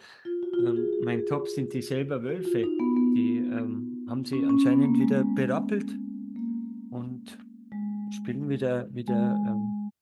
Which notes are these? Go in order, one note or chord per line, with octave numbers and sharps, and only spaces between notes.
F4
F#4
F4
F#4
G#4
G#4
G#4
F#4
F4
D#4
B3
B3
C#4
C#4
B3
A#3
G#3
A#3
G#3
G#3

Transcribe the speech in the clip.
ähm, mein Top sind die selber Wölfe. Die ähm, haben sie anscheinend wieder berappelt und spielen wieder, wieder ähm,